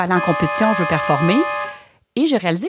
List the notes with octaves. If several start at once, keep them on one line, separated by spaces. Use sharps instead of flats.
D5 G#5 C6 D#6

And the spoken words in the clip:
aller en compétition, je veux performer. Et j'ai réalisé